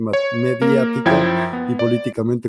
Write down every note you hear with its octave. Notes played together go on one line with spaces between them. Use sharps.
C#5
A#3 A#4
F#2 F3 E4 G5 G#6
B3
D5